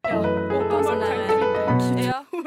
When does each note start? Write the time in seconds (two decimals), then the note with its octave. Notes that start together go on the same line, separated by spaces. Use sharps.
0.04 E5
0.11 F#2 E3 A3 D#5
0.24 B4
0.37 B4
0.50 G#4
0.60 A4
0.70 G#4
0.79 A4
0.89 B4
1.02 A4
1.15 A4
1.29 A4
1.41 B4
1.55 D#5
1.67 B2 F#3 B3 B5